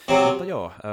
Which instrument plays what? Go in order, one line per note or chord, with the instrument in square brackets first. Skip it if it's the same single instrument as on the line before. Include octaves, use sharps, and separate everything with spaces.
[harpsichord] C3 F#3 C4